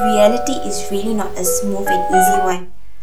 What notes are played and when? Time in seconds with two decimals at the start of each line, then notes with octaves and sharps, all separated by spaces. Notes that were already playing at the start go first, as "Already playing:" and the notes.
Already playing: B4 F#5 E6 F#6
0.26 D5
0.66 G#4
1.07 G#4
1.46 B4
1.86 D5 G#5 G#6
2.12 F#5 F#6
2.27 G#4
2.34 C#6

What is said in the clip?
reality is really not a smooth and easy one.